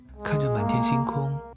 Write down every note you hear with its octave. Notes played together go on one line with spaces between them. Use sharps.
G#3
A#3